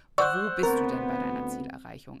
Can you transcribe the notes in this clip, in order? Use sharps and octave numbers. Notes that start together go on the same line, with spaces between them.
C5 D5 F#5 C#6 E6 F#6
D2 B3 C4 A#4